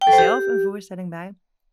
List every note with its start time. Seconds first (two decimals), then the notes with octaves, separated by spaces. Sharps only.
0.01 G5
0.07 A4
0.13 C5
0.18 G4